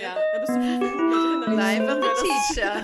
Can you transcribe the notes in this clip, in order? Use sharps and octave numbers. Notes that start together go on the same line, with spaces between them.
D#5
B3
G4
E4
E6
A3
C5
C#6
G#5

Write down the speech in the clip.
Ja. Dann bist du fünf Minuten da drin, dann riechst du of nicht mehr, dass, teacher.